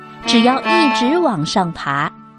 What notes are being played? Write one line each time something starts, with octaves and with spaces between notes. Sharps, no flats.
A#3
A3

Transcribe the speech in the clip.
只要一直往上爬，